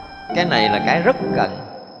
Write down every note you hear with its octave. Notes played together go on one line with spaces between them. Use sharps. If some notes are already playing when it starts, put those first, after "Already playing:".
Already playing: G5
D3 F3 A3 F#5
F#5
G#5
G5
D3 F3 A3
C3 D#3 G3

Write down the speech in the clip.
Cái này là cái rất cần.